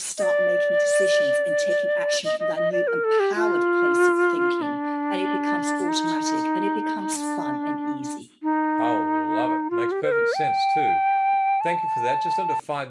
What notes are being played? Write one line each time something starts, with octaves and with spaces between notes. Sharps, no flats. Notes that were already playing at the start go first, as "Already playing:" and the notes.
D#5
D5
D#5
D#5
D#5
D5
A#4
A4
G4
F4
D4
D#4
D4
D#4
F4
G4
C5
A#4
G5
A5